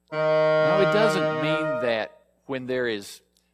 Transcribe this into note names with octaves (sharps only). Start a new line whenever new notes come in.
D#3 A#4 D#5